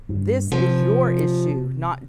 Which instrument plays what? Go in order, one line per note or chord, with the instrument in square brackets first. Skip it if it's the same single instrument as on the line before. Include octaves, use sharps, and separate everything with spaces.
[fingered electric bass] G2
[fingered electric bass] C3 [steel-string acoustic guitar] F3